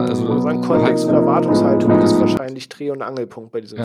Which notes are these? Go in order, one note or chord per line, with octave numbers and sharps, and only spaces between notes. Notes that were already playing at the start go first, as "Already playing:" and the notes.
Already playing: B2 F#3 B3
B2 F#3 B3
C3 F3 A#3 D#4
C3 F3 A#3 D#4
A2 F3 G#3 B3 D#4
A2 F3 G#3 B3 D#4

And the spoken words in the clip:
Also also sagen, Kontext halt, und Erwartungshaltung ist wahrscheinlich Dreh- und Angelpunkt bei diesem ja.